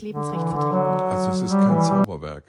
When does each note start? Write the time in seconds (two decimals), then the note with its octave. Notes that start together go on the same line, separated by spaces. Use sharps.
0.13 D3
0.33 E3
0.53 D3
0.72 F#3
1.49 G3
1.69 E3
1.89 G3